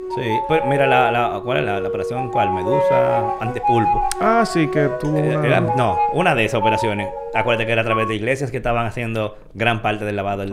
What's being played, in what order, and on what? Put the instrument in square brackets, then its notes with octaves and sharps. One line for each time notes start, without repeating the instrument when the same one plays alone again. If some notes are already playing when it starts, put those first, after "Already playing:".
Already playing: [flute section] F#4
A#5
C#5
A5
C#5
G#5
A5
A#4 G#5
F#4
F#4
F#4
A#4
F#4
F#4 G5
G#5
F#4
A#5
C#5
A#5
F#4 A#5
G#5
F#4
G5
B4
F#5
B4 G#5
G#5
F#4
G5
F#4
F5
F#4 E5
F#4
D#5
B4
F#4 C#5
D5
F#4
D#5
B4
G#5
A#4 G#5
C#5
C#5
C#5 A5
A#5
C#5
G#5
A#4
G#5
C#5 A5
A#4
F4
C#6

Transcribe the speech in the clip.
Sí, pues mira, la, la, ¿cuál es la, la operación? ¿Cuál? Medusa, antepulpo. Ah, sí, que tuvo Eh, una... era- no, una de esas operaciones. Acuérdate que era a través de iglesias que estaban haciendo gran parte del lavado del